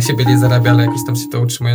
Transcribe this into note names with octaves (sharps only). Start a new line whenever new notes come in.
E4
D4
E4
D4
E4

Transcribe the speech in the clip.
siebie nie zarabia, ale jakoś tam się to utrzymuje,